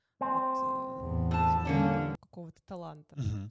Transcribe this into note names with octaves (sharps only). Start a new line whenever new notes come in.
C4
A1 E2
A2 A5
D3 G3 A#3 C#4 D4